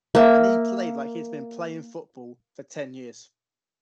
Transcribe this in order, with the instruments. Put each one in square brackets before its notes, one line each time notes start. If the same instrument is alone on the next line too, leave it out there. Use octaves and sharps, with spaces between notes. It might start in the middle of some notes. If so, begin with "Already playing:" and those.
[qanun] A#3 E5